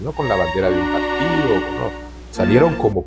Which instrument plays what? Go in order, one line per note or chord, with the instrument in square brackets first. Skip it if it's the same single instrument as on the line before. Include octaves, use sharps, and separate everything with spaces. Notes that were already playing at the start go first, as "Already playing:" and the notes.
[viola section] C#5 A#5
D4 F#4 A#5
F3 A#3 A5